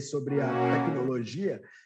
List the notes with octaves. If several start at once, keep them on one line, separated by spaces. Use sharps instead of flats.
B2 A#3 C#4 F#4